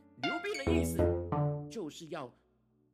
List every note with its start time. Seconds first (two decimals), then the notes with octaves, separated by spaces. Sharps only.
0.23 F5
0.54 C#7
0.67 E2
0.99 F2
1.32 D3